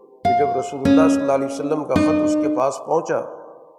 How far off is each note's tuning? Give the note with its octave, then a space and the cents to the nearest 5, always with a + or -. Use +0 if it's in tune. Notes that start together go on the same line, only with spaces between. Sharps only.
F5 +15
C#4 -5
D#4 -40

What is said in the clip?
کہ جب رسول اللہ صلی اللہ علیہ وسلم کا خط اس کے پاس پہنچا